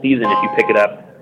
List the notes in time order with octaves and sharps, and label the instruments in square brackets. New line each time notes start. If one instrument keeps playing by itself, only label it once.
[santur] C5 G#5 C6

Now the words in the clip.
season if you pick it up.